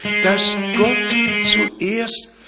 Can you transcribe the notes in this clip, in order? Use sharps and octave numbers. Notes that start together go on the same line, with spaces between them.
G#3
G3
A#3
G#3
A#3
G#3
G#3